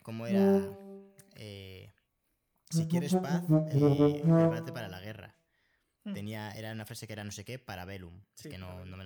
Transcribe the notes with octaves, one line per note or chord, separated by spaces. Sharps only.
G3
E3
F3
F#3
F3
D#3
C#3
D3
C#3
D3
E3